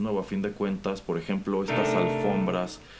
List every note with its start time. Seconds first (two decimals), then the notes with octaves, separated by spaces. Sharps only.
1.68 C3 A3 D4 D#4 A4 A#4